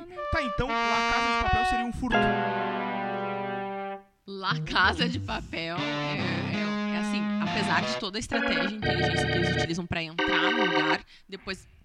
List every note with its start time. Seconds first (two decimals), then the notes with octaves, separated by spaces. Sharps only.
0.17 D5
0.69 A#3
1.44 F#4
2.12 B2 G3 G#3 F5 A5 G#6 F7
4.51 D#3
4.66 F1
4.84 E2
5.00 F3
5.14 G2
5.28 A1
5.78 D3 D4
6.19 G2 C3
6.54 G#3
7.46 G#2 E3 F3 A#3 F5 A5
7.82 B4 D#5
8.33 A#3 C#4 B4 C#5 G#5
8.82 E2 A#2 D3 D#5 F#5 G6
10.19 D#4 G4 C5 F#5 A#5 B5